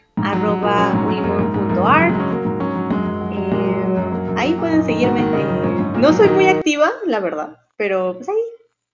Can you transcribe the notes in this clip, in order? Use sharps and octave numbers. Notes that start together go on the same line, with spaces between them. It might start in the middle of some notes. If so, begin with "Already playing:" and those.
G#2
F#3
F#3
A#2
F#3 C#4
G#2
F#3
C#4
F#2 A#3
G#2 A#3
G#2
F#2 A#3
C#3
F#3
G#3
F#3
C#4
F#3 A#3
G#2
F#3 C#4
F#3
F#2 G#3
F#2
F#3
F#3
A#2 G#3
F#3
F#3
F#2
F#3 A#3
F#2
F#3
A#2
F#2 D#4
D#3
G#2 F#4
D#3
C#3 D#4
F#2
G#2 C#4
G#2
A#2 A#3
F#3
D#3 D#4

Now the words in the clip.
arroba unlimon.art. Eh, ahí pueden seguirme. Eh, no soy muy activa, la verdad, pero pues ahí